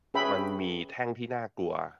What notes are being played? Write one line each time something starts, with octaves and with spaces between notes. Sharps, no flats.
C#4 G#4 B4 E5 G5 B5